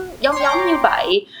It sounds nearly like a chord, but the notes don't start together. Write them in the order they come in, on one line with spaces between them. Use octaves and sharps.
C6 C#5 G5 A#5 D6